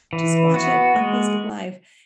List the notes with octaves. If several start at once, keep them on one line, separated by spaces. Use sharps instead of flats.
E3
B3 F#4
G#3